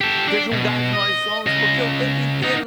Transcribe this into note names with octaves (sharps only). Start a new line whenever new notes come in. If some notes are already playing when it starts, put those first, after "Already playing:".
G4 A4
D4 D5
B2
D#5
C#3 D#5
B3 D#4